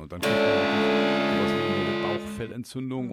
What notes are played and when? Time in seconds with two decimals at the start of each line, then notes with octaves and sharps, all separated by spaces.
0.23 D3 G#3 A3 C#4 F4 C#5